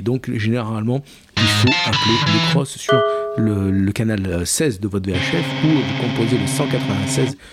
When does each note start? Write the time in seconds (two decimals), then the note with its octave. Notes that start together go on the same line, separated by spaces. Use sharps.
1.37 G#2 D#4
1.67 F5 A5
1.93 D3 B5
2.27 E3
2.89 G#4 E5 D6 F#6 G7
5.15 C#3 C4